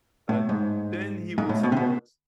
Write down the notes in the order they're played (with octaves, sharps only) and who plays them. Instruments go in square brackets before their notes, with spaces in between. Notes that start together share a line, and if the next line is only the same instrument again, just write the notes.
[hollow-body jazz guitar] A2
G#2
G#2
A2
B2
C3
B2